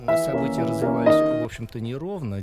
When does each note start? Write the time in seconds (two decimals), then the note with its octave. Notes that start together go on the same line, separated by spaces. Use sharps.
0.08 E3 E5
0.33 A#3 C#4
0.58 E3
0.82 A#3 C#4
1.06 D#3 D#5